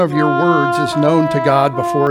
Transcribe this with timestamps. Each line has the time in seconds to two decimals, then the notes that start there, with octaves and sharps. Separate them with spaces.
0.12 F4
0.93 E4
1.74 F4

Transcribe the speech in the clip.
of your words is known to God before